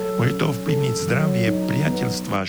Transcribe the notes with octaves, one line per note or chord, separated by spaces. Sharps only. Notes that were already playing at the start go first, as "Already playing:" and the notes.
Already playing: F#3 A4
C#4
A4
F#3
D#4
B3